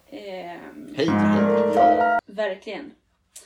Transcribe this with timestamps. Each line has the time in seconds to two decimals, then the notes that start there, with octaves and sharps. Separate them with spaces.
1.08 G#2 F3 G#3
1.35 A3 A#4 D5
1.77 D#4 B4 E5 F5
2.00 A#5 F6